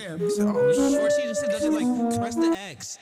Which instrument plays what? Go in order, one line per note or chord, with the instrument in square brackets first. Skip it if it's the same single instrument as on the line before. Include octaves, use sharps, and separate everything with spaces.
[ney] G#4
G#3
B4
C#4
D5
D5
D5
D#4
B3
A#3
E4